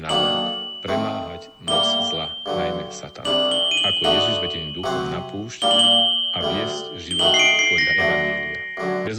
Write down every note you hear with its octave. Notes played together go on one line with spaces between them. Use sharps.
D#3 F#3 A#3 D4 A4 F#7
D#3 A3 C4
A2 G3 A#3 G7
G2 D3 F#3
C2 C3 G3 D4 F#7
G7
D#7
F#7
D3 A3 D#4 F#4 F#7
C3 F#3 C4 F#4 C5
A#2 G3 A#3 G7
F#7
G7
D2 D3 G3
G7
D#3 A3 D#4 F#4 F#7
C7
D7
C7
A#6
D3 F#3 A3
F#2 D3 F#3